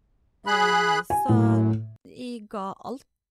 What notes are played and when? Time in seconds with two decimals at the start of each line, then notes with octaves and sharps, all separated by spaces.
0.47 G#4 B5 F#6
1.10 G#5
1.29 F#2 A2